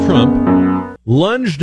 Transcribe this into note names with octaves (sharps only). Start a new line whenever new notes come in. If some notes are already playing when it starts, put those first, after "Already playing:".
Already playing: F#1
B3
F#2